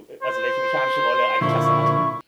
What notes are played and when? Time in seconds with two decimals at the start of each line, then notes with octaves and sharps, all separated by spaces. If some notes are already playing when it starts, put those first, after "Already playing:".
0.23 C5
1.41 A#2 D3 F3 E4 C#6